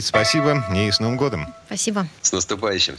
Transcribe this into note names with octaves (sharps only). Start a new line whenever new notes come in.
E5 C#6 A6 B6 C#7